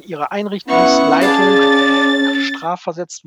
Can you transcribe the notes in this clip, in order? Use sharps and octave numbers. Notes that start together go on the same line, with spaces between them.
B3 C#4 E4 F#5 C#6
A#3 D4 G#4 D5 A6